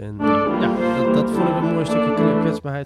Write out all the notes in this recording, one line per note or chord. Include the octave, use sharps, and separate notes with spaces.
A3 D4 A4 D5
E3 G3 A#3 F4
F3 A#3 F4 C5
E3 G3 A#3
D3 G3 C4 E4 A4
E3 A3 D4
A#3 D4 A4 D5
E3 A3 D4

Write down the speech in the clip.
En, en Ja. ja, dat, dat vond ik een mooi stukje kwetsbaarheid.